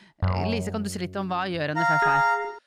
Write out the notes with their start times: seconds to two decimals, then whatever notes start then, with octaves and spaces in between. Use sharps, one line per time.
0.22 F#2
1.76 F5 A#5
2.02 G#4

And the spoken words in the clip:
Eh, Lise, kan du si litt om hva gjør NFF her?